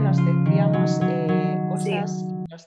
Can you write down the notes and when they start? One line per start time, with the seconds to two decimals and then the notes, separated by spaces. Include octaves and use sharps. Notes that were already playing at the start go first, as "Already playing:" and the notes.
Already playing: C#3 F3
0.18 F4
0.46 D#3
0.73 F#3
1.01 F#3
1.29 F#3